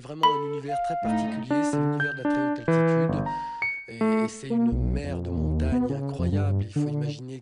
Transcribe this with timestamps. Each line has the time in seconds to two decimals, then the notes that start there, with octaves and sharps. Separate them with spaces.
0.23 A4 B5
0.67 F5
1.04 A2 D#4
1.51 D4
1.73 D3
2.00 G6
2.25 D4
2.68 E3
3.09 G1
3.26 A#5
3.62 C#7
4.01 A3
4.50 A#3
4.72 B1
5.04 F2
5.37 D#2
5.72 B3
5.89 C#3
6.19 F2
6.32 G2
6.76 D3